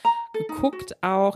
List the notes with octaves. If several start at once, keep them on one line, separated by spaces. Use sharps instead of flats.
A#5
A4
D#4
F#4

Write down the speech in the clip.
geguckt auch.